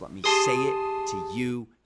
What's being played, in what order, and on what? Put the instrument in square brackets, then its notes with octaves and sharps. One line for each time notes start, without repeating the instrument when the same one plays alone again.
[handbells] G4 G#4 A5 [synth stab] C6 D#6